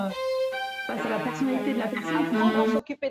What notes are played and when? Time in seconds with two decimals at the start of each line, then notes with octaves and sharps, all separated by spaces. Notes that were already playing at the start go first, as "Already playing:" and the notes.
0.10 C5
0.53 G5
0.96 D#3
1.45 G#3
2.01 E3
2.34 A3